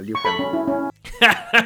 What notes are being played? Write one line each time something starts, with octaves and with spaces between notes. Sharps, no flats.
C#6
A4 B5
C#4
E4
C#4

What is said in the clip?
Liu Kang.